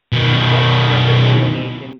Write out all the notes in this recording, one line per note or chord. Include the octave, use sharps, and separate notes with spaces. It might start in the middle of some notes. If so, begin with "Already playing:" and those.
B2 D#3